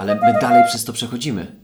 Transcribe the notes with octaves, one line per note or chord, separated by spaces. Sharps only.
D#5
F5
D#5
F5